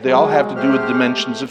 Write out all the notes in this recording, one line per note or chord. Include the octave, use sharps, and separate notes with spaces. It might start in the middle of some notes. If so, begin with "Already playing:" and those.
F#3 G#3
G#3 A3 G4 C5 F6
A3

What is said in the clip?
They all have to do with dimensions of